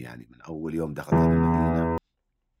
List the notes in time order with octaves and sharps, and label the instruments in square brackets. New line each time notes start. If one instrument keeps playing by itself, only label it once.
[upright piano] E2